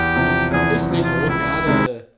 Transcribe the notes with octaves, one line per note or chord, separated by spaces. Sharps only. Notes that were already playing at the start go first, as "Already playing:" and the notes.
Already playing: E2 G4
C3 F3
E2 G#4
C3 F3
F4
C#2 E4
C3 D#3 G#3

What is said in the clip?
Achso, ich kann auch Ich mal. leg los, gerne.